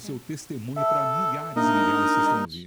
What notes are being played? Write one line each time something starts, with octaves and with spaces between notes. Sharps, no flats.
A4 E5
A#3 D4 D#4 A#4 D#5